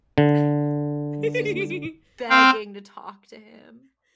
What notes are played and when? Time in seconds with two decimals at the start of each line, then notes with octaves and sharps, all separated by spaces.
0.18 D3
2.30 C4 F5 G5